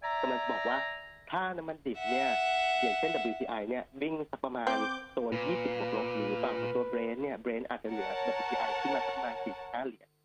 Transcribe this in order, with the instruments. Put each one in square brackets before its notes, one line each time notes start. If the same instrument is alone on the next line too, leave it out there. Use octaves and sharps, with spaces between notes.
[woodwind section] D5 E5 G#5 A#5
[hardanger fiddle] E5 F#5
[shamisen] C4 [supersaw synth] D6 G6
[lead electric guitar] A#2 [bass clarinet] B4
[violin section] A#4 C#5 F#5 A5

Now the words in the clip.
กำลังจะบอกว่าถ้าน้ำมันดิบเนี่ย อย่างเช่น WTI เนี่ยวิ่งสักประมาณ โซน20 บวกลบ หรือฝั่งของตัวเบรนเนี่ยเบรนอาจจะเหลือ WTI ขึ้นมาสักประมาณ45เหรียญ